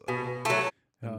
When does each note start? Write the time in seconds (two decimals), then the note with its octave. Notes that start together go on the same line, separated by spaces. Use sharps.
0.08 B2
0.45 F#3 A3